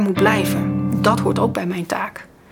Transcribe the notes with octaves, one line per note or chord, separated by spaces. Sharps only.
F#2 C3 G3 D4 C5